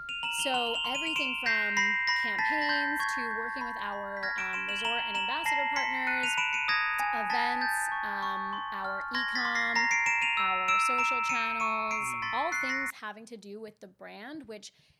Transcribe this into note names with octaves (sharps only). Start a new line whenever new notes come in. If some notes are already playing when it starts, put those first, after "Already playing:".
Already playing: F6
D#7 F7
A#5 E7 F#7
F7 G7
C6 F7 G7
F#7
F7 G7
C6
D#7 F7
F7
C6 D7 E7
G6 A#6 C7
B5 A#6 C7
B5 A#6 C7
A5 A6 B6
A#6
C6 G6 A6
C#6 G#6
G6
B5
B5
B6
F6 G#6 A#6
D7 E7
C6 D7 E7
E7 F#7
G7
A#5 E7 F#7
A#5 E7 F#7
A5 A#6 C7
C6 B6 C#7
F#6 C#7 D#7
D#7 F7
B5 D7 E7
C#7 D#7
D#6 G#6 A#6
G#5
A5 A6 B6
G6 A6
C#6
C#6
C6
F6
C6 G#6 A#6
A6 B6
C6
A#6 C7
A#5 A#6 C7
C7 D7
A#5 D7 E7
D#7 F7
E6
E6 D7 E7
A#5 D7 E7
A#5 C#7 D#7
C#6 C#7 D#7
A#5 C7 D7
C6 A6 B6
F#6 C7
C#7
A#6 C7